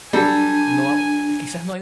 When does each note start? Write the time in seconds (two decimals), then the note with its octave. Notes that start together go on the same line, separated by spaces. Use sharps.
0.13 F#3 G3 D4 A4 G#5